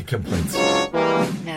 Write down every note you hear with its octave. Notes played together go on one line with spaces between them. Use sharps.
C#2 G#2 F#3 D4 F4 C#5
E3 G3 G#3 A#3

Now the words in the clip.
a complaint. No,